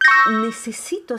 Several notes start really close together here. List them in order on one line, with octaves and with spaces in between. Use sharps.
G6 A#6 C#6 E6